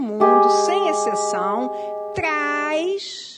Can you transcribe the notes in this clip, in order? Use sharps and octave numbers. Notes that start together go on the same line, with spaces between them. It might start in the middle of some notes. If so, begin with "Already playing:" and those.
G#3 G4 G#4 D#5